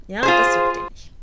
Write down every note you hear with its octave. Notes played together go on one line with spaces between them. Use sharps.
F4 G#4 C5